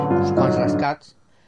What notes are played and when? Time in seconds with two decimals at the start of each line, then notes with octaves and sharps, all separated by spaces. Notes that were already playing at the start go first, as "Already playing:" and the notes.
Already playing: A1 D3 F#3 B4
0.10 G2 F4
0.37 F#3 D#4
0.64 D4